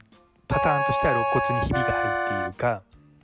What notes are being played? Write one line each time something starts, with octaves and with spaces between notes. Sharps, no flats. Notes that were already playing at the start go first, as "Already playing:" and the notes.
C#5 G#5
F4 D5 F#5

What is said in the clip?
パターンとしては肋骨にひびが入っているか、